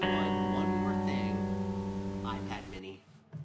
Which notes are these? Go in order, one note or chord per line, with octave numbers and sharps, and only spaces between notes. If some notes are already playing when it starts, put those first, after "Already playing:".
G2 F#3